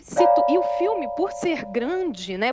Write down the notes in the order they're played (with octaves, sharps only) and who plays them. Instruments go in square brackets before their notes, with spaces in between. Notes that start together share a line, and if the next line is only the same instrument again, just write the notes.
[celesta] C#5 D5 F5 G#5 A#5 B5